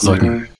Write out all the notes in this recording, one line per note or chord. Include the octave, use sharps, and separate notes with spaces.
G#2
F#2
A#2